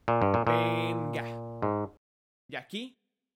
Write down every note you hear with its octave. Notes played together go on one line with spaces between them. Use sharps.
A#2
G2
A#2
A#2
G#2